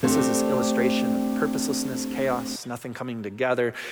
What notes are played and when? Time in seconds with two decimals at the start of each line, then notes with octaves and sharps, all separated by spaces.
0.03 A3 C4 D4 G4